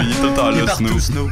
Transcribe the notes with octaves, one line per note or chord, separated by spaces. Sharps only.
C#4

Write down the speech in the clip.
Il est tout le temps là, partout, Snoop.